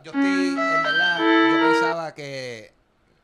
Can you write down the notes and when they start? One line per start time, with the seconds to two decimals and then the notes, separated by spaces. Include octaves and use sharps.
0.15 C#4
0.57 E5
0.87 G6
1.17 E4 A4
1.61 A#4